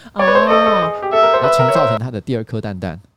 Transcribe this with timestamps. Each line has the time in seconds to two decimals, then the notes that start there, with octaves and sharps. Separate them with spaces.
0.19 C#5 D5
0.28 B4
0.35 C5
0.50 A4 D#5
0.66 A4
0.82 G#4
1.02 G4
1.13 A4 E5
1.23 A#4
1.34 C5
1.44 B4 E5
1.59 A#4
1.68 C#5
1.75 C5